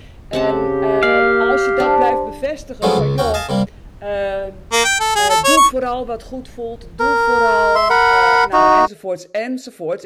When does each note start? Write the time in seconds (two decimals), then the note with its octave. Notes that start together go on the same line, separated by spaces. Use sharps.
0.33 C#3 C4 G4 F#5 A5
1.03 A#3 D5 F5
1.80 D4 C5
2.82 F3 F#3 G#3 A3 B3 C#4
2.97 C#2
3.18 D#2 C#4 F#4 G5
3.34 D#5 F5 G#5 A5
3.49 C3 G3 A#3
4.73 A#3
4.85 G5
5.00 A4
5.16 G#4
5.30 A4
5.44 C#5
5.57 C#6
7.00 A#4
7.75 E5 C6
7.90 A#4 F#5 B5
8.53 D#4 F#4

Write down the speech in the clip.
En uh, als je dat blijft bevestigen van joh, uh, uh, doe vooral wat goed voelt, doe vooral, uh, nou enzovoorts enzovoorts.